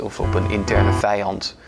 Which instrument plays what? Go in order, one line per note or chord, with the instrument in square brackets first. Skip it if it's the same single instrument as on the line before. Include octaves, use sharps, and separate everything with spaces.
[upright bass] F#2 [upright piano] A2
[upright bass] E2
[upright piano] B2
[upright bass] F#2 [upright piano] A2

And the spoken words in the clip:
Of op een interne vijand.